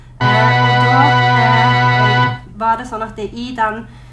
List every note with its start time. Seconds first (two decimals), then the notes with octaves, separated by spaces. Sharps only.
0.21 B2 F#5 B5